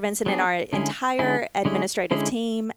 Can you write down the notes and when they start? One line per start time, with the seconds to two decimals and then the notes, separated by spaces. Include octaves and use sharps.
0.26 F#3 B3 D4 G#4
0.73 D3 G#3 C#4 E4 G#4
1.19 D3 G#3 C#4 E4 G#4
1.65 D3 G#3 C#4 E4 G#4
2.11 D3 G#3 C#4 E4 G#4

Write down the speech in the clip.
Vincent, and our entire administrative team.